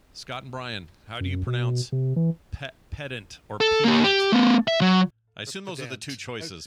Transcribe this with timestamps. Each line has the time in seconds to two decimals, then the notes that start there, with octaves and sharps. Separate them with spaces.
1.21 F#2
1.47 B2
1.92 C3
2.16 E3
3.61 A4
3.84 A#3 G4
4.04 G4
4.32 A3 B3
4.68 E5
4.81 F#3